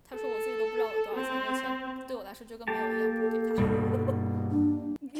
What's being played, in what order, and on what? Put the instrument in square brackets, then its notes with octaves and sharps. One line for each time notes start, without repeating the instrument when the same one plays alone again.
[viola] A4
C4
[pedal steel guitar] A#3 G4 A5 [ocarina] A4
[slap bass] G2 B2 G3
[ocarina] D4